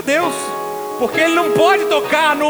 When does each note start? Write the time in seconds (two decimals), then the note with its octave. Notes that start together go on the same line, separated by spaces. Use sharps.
0.21 G#3 C#4 F#4
1.12 A#3 E4 G#4
2.04 F#3 B3 D#4